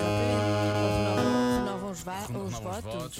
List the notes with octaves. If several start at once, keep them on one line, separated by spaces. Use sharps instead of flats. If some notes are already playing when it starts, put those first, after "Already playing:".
Already playing: G#2 G#3
G#2 G#3
B2 B3